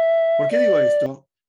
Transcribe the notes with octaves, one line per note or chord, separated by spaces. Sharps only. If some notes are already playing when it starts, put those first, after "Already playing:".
Already playing: E5
D5